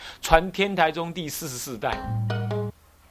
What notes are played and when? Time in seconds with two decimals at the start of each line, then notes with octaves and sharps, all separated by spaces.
1.92 G3 C4
2.04 A2 G3
2.30 A#4 D#5 F#5
2.51 G#3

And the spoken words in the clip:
传天台宗第四十四代